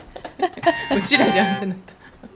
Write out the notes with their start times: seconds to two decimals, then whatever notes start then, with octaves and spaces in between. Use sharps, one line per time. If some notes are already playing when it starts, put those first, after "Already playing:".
0.63 C#3 A#5
1.14 G4 C5 G5